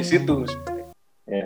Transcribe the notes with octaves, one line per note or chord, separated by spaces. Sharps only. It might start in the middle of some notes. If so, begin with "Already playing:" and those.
Already playing: F3
C#3
E2
C#5
F4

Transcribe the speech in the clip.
di situ. Seperti itu.